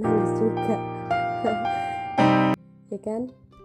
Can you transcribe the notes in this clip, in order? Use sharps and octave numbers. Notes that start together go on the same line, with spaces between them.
A#2 F3 A#3 D#4 G4
G5
F5
F5
G5
C3 G3 C4 D#4 G5